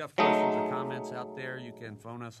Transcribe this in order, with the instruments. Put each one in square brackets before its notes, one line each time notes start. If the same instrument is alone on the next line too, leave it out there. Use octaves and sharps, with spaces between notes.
[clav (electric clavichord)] F#3 G#3 A3 D#4